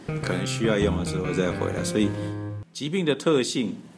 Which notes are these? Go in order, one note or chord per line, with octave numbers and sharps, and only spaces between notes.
D#3
C3
D3
E2
D#3
D3
G2
F3
G#2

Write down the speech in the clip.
可能需要用的时候再回来，所以。疾病的特性，